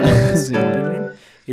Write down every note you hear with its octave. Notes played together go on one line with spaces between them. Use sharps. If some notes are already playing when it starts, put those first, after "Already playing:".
Already playing: E3 G3 C#4 D5
D3 G3 D4 A4 C#5
B4